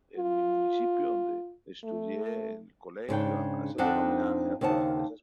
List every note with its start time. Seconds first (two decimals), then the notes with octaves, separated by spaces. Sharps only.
0.17 F4
1.84 A3
3.08 G#2 C#3 D4 G5
3.78 F2 C4 D4 D#4 F#5 A5
4.61 D#2 C#3 C5 F#5 A5